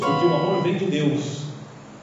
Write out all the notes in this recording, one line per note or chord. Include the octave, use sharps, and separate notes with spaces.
B3 C#5 F5 B5 C6